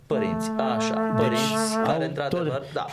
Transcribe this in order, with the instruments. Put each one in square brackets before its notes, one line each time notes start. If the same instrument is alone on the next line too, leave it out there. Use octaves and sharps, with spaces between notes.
[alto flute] A3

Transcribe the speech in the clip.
Părinți, așa, Deci părinți care au într-adevăr, tot- da.